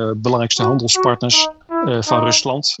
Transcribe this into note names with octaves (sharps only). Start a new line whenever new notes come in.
F#4
F#4
D#4
E4
D#4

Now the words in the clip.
belangrijkste handelspartners van Rusland.